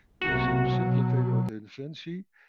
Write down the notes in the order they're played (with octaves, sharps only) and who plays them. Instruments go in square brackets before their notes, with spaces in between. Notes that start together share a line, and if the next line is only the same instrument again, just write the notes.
[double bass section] B1 C3 A#3 [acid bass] F#4
[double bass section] B2 F#3